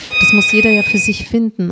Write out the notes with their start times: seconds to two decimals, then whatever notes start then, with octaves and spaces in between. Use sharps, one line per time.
0.12 D#6
0.52 D#7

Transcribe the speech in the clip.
Das muss jeder ja für sich finden.